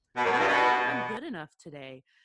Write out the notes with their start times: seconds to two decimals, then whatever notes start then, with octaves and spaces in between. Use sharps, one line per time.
0.17 B2
0.24 F#2
0.32 B2
0.40 G2
0.48 B2